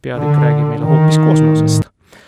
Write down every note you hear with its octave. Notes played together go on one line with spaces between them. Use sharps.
D3
D#3
A2